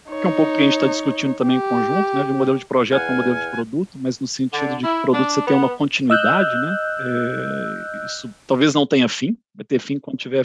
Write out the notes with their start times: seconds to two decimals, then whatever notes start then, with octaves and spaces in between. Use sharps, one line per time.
0.10 D#4 C#5
1.43 G4
2.92 E2 F5 F#5 G#5
4.53 D3
4.83 E4
5.13 D4
5.48 B3
6.10 D#5 E6 F#6 G6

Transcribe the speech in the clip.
que é um pouco que a gente está discutindo também em conjunto, né, de um modelo de projeto para um modelo de produto, mas no sentido de que produto você tem uma continuidade, né, é, isso talvez não tenha fim, vai ter fim quando tiver